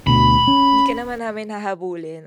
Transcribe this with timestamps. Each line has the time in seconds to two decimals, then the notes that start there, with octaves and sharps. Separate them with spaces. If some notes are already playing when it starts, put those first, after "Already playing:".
0.07 D2 B2 B5
0.48 C#4